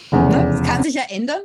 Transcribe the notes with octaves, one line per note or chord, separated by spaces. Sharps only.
F1 E2 C#3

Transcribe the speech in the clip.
Ne? Es kann sich ja ändern.